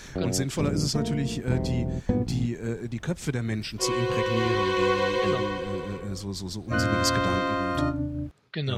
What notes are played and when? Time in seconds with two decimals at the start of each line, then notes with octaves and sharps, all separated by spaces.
0.16 F#2
0.59 A#1 G2
0.94 A#1 A3 A#3
1.48 E1 B1 C3
2.09 B1 G2 A#2 B3
2.27 A1
3.79 F#4 B4 C5
6.71 E2 A#2 C#4 F4 C5 D#5 F#6
7.75 D#2 C3 D4